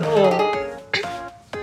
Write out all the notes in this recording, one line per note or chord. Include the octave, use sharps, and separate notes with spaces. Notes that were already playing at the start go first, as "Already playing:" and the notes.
Already playing: F#2 D3 F#3
A4
G#4
G4
G#4